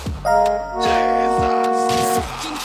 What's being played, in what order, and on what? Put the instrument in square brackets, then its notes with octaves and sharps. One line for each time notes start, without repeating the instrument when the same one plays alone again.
[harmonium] G#3 [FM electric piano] D#5 F5 A#5
[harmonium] A#3 F#4